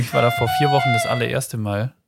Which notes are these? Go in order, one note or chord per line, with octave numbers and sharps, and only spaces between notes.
F5
F#5
F5
E5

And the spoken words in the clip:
Ich war da vor vier Wochen das allererste Mal.